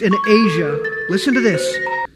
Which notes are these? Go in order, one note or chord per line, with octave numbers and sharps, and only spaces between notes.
C#6
G#6
A4
A#4
A6
F#4
C#7
C5
A#6
A#5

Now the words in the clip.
in Asia. Listen to this.